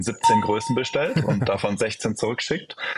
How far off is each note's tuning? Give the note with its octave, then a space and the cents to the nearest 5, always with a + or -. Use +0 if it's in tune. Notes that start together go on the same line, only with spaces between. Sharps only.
A#5 -20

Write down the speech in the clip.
17 Größen bestellt und davon 16 zurückschickt,